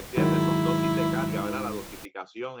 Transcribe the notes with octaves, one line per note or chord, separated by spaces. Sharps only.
G#2 D#3 F#3 E4